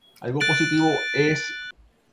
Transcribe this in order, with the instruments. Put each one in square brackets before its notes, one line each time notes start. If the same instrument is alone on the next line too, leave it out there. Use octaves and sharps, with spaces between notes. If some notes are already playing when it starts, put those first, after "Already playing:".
[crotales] F#6 A6 D7 F#7